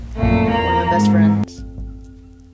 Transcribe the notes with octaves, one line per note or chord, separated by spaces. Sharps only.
F#2 A#2 A3
E2 A#3 A#5
G#2